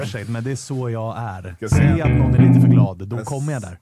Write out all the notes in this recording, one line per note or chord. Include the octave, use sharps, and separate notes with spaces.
F#1 F2 D3
D2 B2
B2 F3 C4 C#4